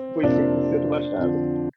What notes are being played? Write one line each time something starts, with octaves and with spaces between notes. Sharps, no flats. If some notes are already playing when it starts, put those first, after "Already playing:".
Already playing: C4
F2 C3 A#3 D4 F4
F2 D3 F3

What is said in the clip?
foi 100% Baixada.